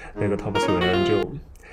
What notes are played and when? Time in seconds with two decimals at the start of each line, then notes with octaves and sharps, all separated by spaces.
0.16 G#2
0.35 G#2
0.54 A#2 A#4
0.63 C#4
0.67 D#4
0.73 A#2
0.80 F#4
0.93 C3 F4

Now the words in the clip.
那个托马斯韦恩就